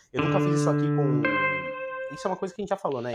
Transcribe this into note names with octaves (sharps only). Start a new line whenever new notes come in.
D3
C5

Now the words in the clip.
Eu nunca fiz isso aqui com isso é uma coisa que a gente já falou, né?